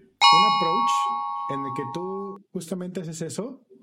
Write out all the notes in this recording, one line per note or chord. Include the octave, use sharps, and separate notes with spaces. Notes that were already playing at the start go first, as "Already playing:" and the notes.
G#5 A#5 C#6